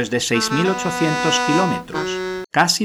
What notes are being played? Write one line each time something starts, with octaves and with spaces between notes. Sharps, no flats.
A3
A3
B3
D#3 F#3